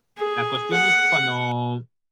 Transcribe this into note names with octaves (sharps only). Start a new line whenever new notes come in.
G#4
F#5